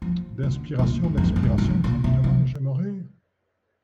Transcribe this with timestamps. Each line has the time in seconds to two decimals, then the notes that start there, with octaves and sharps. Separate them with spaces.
0.02 F3
0.43 D3
0.79 C3
0.83 A#2
1.04 G#2
1.18 F2
1.24 G2
1.36 G2
1.43 G#2
1.58 A#2
1.64 G#2
1.84 A#2
2.04 C3
2.24 C3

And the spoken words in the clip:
d'inspiration, d'expiration tranquillement. J'aimerais